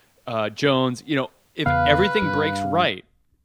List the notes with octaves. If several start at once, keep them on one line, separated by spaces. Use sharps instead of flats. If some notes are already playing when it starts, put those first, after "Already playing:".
E2 C#3 B3 B4 F5
G2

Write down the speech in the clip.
uh, Jones, you know, if everything breaks right,